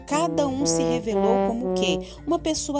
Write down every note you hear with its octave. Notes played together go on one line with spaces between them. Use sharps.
E3
E3
G3
F#3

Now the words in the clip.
cada um se revelou como o quê? Uma pessoa